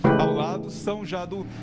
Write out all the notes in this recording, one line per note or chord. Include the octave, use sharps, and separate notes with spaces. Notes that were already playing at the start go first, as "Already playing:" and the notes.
C#3 E3 G#3 A3 G4 B4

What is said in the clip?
ao lado são já do